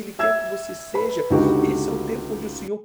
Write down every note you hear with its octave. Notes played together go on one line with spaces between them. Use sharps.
E5 E6 G#6
B4 B5
C#2 D3 D#4 F#4 G4